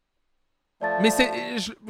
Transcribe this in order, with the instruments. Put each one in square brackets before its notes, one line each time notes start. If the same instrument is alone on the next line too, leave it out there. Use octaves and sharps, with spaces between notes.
[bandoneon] F3 A3 [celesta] D5 A5 A6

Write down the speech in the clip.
Mais c'est, je,